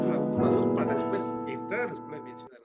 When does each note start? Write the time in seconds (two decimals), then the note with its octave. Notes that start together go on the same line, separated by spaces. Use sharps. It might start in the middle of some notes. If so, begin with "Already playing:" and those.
Already playing: D3 F3 G#3 B3 D#4
0.37 A#2 F#3 B3 E4 G#4
0.84 B3 E4 A4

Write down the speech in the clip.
por la 1 o la 2 para después entrar a la escuela de medicina de